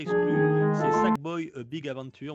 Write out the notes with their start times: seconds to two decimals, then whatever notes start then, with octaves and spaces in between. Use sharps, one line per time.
0.06 F3 D4 G#4
0.30 D#3 G#4
0.59 G#3
0.79 F4 A4
0.94 A3 C6